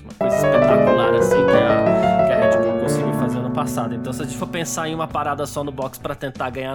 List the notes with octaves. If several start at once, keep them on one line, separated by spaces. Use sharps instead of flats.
G3 E5
D#5
D3
C#5
B2 D5
E5
G#3 D#5
D5
A#2 C5
A#2 A#4
F#3 B4
B4
C#3
C#5
A2 D5
A3 D#5
F#3 E5
F#3 F5
F#3 E5
A3 D#5
C#5
A#2
A#2
D3
A3
B2